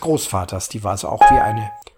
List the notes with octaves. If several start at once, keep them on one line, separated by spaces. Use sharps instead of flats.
G#5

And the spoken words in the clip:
Großvaters. Die war also auch wie eine